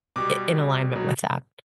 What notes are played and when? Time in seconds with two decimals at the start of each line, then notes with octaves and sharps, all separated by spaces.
0.16 B2 G3 D6
0.95 B2 F#3